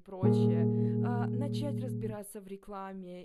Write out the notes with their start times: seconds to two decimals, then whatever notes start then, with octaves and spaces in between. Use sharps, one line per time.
0.23 A#2 G3 A#3 G#4